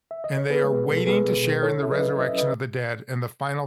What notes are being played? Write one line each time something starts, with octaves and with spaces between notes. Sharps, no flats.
E5
D#5
C#5
B3 G#4 B4
G#3
B2
B2
A4
B3 G#4 B4
G#3
B2
B2
E4 A4 C#5
C#4
E5
F#3 B4 D#5
F#3
E4 D#5
E5
C#4 B4 D#5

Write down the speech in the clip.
and they are waiting to share in the resurrection of the dead and the final